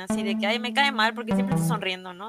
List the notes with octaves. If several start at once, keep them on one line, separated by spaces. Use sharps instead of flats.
A3
G3
E3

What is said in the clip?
así de que, ay, me cae mal porque siempre está sonriendo, ¿no?